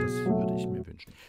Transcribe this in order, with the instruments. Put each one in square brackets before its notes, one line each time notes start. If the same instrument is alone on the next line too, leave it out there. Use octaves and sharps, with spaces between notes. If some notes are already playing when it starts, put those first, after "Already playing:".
Already playing: [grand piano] B2 F#3 [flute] G#4
[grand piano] F#3 A3